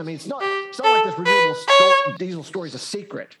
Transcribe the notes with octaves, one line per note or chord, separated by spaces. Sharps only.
G4
A4
B4
C#5